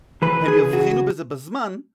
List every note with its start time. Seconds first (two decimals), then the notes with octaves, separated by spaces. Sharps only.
0.22 E3 B4
0.48 G#4
0.61 C#3
0.73 F#4